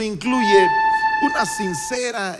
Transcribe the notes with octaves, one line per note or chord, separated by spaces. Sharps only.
A5